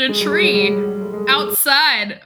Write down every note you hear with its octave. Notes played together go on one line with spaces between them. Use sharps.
G#3
G3
G#3
F#3
G3
F#3
A3
G#3
G#3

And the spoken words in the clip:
a tree outside,